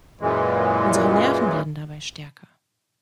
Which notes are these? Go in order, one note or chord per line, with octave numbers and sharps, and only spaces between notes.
F#2 A#2 E3 G#3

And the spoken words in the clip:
Unsere Nerven werden dabei stärker.